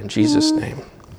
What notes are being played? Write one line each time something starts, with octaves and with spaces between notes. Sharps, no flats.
D#4
D4
D#4